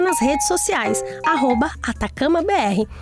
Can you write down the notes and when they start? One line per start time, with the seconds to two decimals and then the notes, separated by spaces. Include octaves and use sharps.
0.09 A#5
0.21 G#5
0.35 G#5
0.85 G4 C5 G5
1.24 A#5
1.37 G#5
1.50 G5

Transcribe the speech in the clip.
nas redes sociais, AtacamaBR